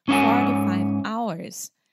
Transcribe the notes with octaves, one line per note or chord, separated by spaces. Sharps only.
G#2 C#4 C#5 E5 F#5 G#5